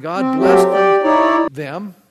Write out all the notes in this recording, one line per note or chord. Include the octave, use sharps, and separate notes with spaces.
C4
F#3 A3 C4 G4
G4 D5 G5
D#4 E4 C#5 D5